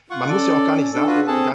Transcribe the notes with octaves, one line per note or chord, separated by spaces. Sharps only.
F4 F#5 C#6
C#4 A4 D5
D4 A4
F4 F#4 B4
C4 G#4 A4 A5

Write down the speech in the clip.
man muss ja auch gar nicht, äh, gar